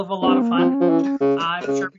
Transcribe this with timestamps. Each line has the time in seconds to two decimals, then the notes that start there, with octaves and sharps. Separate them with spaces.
0.22 F2
0.28 G2 C4
0.42 A#3
0.55 F3 C4
0.74 C#4
0.81 F3
0.90 E3
1.21 C#3
1.68 C#3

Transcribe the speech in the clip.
of a lot of fun. I'm sure we